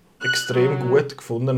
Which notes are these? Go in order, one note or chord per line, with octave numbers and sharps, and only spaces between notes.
F#6
F#3